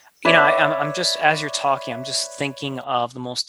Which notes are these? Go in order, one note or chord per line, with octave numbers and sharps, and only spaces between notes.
B4 C#5 D5 E5